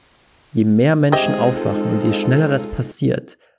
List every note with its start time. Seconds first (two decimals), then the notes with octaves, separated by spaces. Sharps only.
1.12 G#3 C4 D#4 F4 G4 G#4 D#5 E5
1.58 A4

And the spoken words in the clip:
Je mehr Menschen aufwachen und je schneller das passiert,